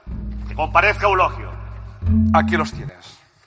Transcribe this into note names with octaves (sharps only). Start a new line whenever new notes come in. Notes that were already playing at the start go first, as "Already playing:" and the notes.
A#1 G#2
F2 A3
D3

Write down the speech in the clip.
Que comparezca Eulogio. Aquí los tienes.